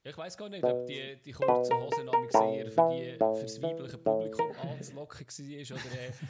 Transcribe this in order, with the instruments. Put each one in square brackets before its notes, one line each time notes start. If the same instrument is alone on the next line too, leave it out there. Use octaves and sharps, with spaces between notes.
[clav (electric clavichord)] B2
C5
B2 B4
A#4
A#4
A#4
A2 A#4
E3
A2
E3
A2
A#4